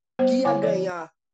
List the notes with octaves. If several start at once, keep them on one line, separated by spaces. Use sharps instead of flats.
G3 B3 C5
D3 E4 C#5 G#5 D6
F3 C#5 D5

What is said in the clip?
que ia ganhar.